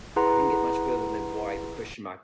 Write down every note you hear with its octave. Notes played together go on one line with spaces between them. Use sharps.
E4 G#4 B4 F#5 A#5 C6